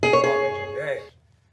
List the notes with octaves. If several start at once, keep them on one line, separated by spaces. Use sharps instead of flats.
G#4
C#5
G#4